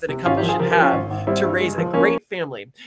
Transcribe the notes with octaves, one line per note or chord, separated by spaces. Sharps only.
C3
G#1 C#4 F4
E4 G4
F3
F4 G#4
F3 G4 A#4
G4 A#4
F3
C#4 F4
G#1
G#1
G3 C4 E4
G2
G#3
F3
F3 A#3 C#4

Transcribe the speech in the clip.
that a couple should have to raise a great family.